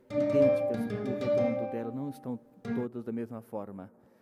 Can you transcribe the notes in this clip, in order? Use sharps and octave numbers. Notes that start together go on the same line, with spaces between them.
D4
D#4
D4
C4
A#3
G#3
D4
D4
C4
A#3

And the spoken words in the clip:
idênticas, o redondo dela não estão todas da mesma forma